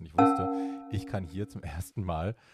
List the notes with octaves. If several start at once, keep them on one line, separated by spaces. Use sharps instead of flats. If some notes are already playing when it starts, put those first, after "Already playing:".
C#4 A#4 F5 F#5 A5 E6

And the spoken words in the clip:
Und ich wusste, ich kann hier zum ersten Mal